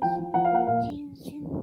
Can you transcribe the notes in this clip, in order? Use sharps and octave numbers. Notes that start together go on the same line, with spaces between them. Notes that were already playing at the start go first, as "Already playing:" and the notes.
F3 G5
F3
F3 F#5
F5
A#3 F#5
A#2 F5